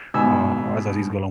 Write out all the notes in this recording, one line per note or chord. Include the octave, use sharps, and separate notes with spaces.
G#2 B2 G#5 E6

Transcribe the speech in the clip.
a, az az izgalom,